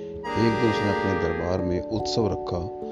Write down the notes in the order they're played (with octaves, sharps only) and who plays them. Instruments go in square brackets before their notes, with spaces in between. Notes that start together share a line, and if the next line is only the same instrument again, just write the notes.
[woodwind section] A#3 G#4 [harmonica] D4 A#5 [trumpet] G4